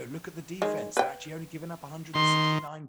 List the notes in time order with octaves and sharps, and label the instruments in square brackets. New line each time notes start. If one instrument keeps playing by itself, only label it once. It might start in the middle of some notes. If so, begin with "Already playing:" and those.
[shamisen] D#3 G#3
B4 G5
[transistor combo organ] D#3 [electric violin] C6